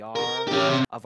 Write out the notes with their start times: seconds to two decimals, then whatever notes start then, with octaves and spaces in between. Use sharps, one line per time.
0.16 A#4
0.48 C#4 G4
0.68 C3